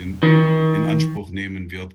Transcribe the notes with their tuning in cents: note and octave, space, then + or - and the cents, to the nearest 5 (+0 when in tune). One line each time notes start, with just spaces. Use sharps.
D#3 +35